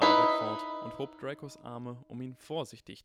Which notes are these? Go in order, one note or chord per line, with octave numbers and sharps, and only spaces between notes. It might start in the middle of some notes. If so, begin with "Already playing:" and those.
D#4 E4 B4